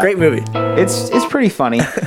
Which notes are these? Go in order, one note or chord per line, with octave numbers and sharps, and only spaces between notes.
A2
A#3 E4 B4 C5 E5
E4 A#4 C6